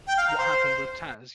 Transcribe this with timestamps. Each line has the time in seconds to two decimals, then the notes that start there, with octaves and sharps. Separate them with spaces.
0.07 G5
0.17 F5
0.28 A#5
0.38 C5